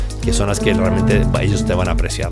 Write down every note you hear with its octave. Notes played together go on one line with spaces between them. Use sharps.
D#2 A#3
A3
D2 C3
D#2 A3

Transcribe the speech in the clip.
que son las que realmente ellos te van a apreciar.